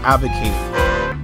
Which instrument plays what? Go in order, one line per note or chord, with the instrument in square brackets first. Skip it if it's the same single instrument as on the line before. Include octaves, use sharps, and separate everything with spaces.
[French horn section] F3 [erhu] G#5
[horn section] G2 [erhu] B4 [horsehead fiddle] C5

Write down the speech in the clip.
advocating.